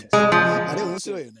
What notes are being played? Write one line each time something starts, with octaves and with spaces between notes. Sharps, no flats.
G#3
F3